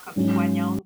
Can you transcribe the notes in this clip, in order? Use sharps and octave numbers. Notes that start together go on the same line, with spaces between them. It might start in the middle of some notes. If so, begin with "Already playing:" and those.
G#2 F#3 C#4